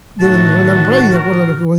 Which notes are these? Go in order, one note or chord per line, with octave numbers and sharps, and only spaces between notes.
A2 D#3 F#4 A5
A#4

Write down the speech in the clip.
deben rondar por ahí, de acuerdo a lo que vos